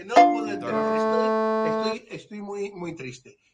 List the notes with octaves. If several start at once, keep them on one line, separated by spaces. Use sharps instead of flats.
D4 F4 F5
A3